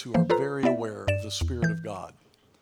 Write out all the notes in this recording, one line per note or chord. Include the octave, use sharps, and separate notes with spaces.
E3 F3 A#3 C5
F4 A4 B4 C5 A#5
B3 E4 D5 E5
G2 D5 E7
E2
E3 G6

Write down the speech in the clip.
who are very aware of the Spirit of God,